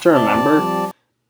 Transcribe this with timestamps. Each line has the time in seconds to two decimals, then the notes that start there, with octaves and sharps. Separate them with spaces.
0.14 C3 D5 A5
0.55 F3 G3 C4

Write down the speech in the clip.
to remember